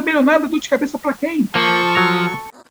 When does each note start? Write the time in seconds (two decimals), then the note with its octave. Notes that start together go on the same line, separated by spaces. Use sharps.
1.55 F3 A#3 A4 C#6
1.95 F#3 A#5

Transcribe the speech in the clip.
bilionária dor de cabeça para quem?